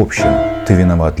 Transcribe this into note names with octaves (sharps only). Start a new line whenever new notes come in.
G#2 E4 F5